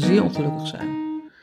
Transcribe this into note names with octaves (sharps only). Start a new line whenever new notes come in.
E3 F#3 A#3 B3 D#4
D#3 G5
D#4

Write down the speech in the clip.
zeer ongelukkig zijn.